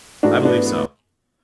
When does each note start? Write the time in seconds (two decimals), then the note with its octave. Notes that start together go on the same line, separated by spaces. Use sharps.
0.23 G#2 E3 A3 D4 F#4
0.45 B3 D4
0.66 B3